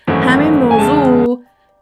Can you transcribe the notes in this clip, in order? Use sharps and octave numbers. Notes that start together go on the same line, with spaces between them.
G#1 F#2 E3 A3
G#5
E2 C#3 G#3 A5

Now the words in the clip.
همین موضوع